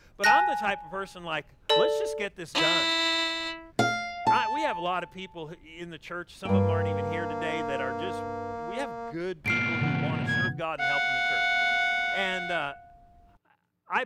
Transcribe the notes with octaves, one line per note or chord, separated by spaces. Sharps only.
G#5 A5 F#6 A#6
A4 D5 A5
E4
F5
A5
G2 A#3 G5
G#2 B2 A#3 F6 C7 D7
C#3 E3 F#5
G#6
F5 F#5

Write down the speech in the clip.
but I'm the type of person like, let's just get this done. I, we have a lot of people in the church, some of them aren't even here today, that are just, we have good people who want to serve God and help in the church. And uh, I